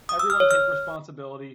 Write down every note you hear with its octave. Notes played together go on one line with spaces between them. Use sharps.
D#6
E6
F6
C#5
F6